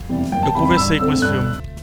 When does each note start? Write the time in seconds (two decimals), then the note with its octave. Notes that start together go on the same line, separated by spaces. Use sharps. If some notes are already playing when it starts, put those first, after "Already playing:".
0.09 E2 C3 E3 G3
0.32 F#1 G5
0.43 A5
0.55 E2 C3 E3 G3 B5
0.65 B5
0.77 G2 E6
0.99 D3 A3 C4 E6
1.22 G2 F#6